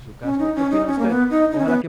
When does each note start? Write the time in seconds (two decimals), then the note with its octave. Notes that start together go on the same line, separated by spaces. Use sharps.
0.24 C#4
0.39 D#4
0.55 C#4
0.71 D#4
0.87 C#4
0.99 A#3
1.09 B3
1.30 D#4
1.51 D#4
1.59 C#4
1.66 B3